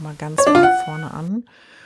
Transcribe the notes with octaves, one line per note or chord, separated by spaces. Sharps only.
C#5
D4
F4
F#5